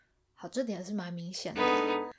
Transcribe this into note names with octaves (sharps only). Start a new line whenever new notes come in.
G#2 B3 D4 D#4 A4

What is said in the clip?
好，这点是蛮明显的啦。